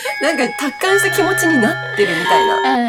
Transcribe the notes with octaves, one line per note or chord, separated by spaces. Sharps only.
G#5 C7 C#7
C3 E5 G#5 F6 A6 G7
G4 A#5 C6 G#6 G7